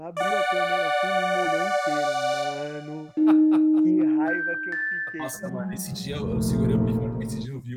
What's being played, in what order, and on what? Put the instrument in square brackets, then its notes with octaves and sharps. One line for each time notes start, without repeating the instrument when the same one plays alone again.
[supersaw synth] D5 F#5
[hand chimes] D#4
G6
A6
[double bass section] F3 F#3 G#3
F1 A#1 D#2 C#3 F3 A3